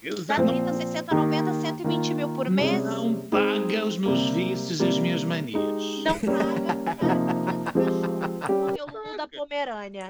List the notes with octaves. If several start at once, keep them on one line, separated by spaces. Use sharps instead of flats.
A#2 F3 C4
D#3 A#3 D#4 G4
D#3 A#3 F4
C3 G3 C#4 G#4
G#3 C4 D#4 G#4
C3 G3 A#3
C3 G3 A#3
G#3 D#4 G4
G3 A#3 C#4 G4
C3 F3 A#3 D#4
F3 G#3 C4 G4
G3 C#4 G4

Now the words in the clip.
Dá Exa- não, 30, 60, 90, 120 mil por mês. não paga os meus vícios e as minhas manias. Não paga cuida do cachorro. O teu Lulu da Pomerânia.